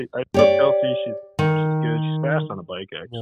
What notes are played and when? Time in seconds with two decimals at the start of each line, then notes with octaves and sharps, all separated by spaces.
0.34 G4 C#5 D5
1.39 D#3